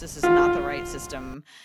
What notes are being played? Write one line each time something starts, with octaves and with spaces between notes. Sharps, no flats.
F4